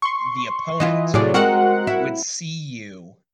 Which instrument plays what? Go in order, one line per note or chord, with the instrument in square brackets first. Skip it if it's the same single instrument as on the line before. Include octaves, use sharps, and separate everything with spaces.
[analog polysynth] C6 C#6
[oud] E3 E4 F4 [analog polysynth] D#5
[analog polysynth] A2 D5 [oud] C3 F#3 G#4
[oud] G#3 C4 [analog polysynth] F#4 A#4 F#5
[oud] E4